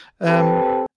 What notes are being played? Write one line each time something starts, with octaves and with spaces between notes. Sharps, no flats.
C4 G4 A4 B4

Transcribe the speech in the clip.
Ähm,